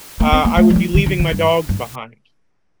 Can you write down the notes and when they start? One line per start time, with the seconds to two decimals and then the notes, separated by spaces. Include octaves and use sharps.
0.20 A#3
0.33 C4
0.45 A#3
0.57 A3
0.70 F3
0.76 G3
0.95 D#3
1.06 D3
1.20 D#3
1.32 G2
1.69 G2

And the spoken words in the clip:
Uh, I would be leaving my dogs behind.